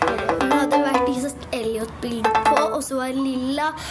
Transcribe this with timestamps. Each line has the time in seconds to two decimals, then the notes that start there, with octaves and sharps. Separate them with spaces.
0.02 E3
0.08 G3
0.18 G3
0.29 E3
0.41 G3
0.51 D3 D4
0.72 D3 D4
0.94 B3 B4
2.24 A3 A4
2.35 A3 A4
2.46 A3 A4
2.57 A3 A4